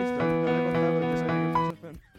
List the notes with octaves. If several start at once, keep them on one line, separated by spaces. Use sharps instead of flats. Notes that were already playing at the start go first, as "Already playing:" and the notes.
Already playing: B3
E3
B3
E3
B3
E3
B5